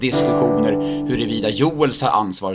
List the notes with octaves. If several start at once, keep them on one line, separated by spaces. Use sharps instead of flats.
D3 E3 G3 D4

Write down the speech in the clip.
diskussioner huruvida Joels har ansvar.